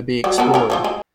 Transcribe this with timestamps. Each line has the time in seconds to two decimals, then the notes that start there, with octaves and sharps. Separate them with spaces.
0.24 F#3 G3
0.38 B3 A4 A#4
0.54 C#3 A#4
0.70 A3 D4 F4
0.84 G#3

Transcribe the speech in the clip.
be exploring.